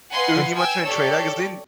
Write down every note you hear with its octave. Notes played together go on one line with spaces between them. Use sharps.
B4 D#5 F5 F#5 G#5 C6
G5 G#5 E6
G4 A4 C#5 D5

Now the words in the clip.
Irgendjemand schon den Trailer gesehen?